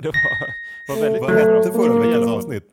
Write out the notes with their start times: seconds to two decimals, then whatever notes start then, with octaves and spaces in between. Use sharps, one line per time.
0.14 A#6
0.92 A3
1.28 F#3 A3
1.75 A#3